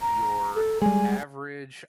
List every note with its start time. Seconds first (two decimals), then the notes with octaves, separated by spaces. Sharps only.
0.01 A#5
0.55 A4
0.82 G3 G#3 G#5